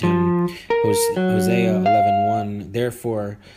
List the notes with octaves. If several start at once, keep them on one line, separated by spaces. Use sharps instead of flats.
F3
A#4
F#3
F5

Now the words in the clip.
him. Hosea 11.1 Therefore,